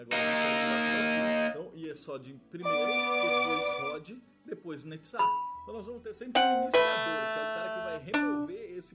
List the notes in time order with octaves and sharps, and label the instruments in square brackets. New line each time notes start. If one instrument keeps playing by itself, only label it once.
[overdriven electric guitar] A#3 D#4
[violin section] B3 D6 [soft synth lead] D5
[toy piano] B5
[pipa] C4 F#5
A3 B4
D4